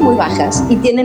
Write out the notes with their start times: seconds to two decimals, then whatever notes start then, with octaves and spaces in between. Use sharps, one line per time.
0.01 G2 A5
0.28 G2
0.55 C2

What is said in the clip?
muy bajas y tiene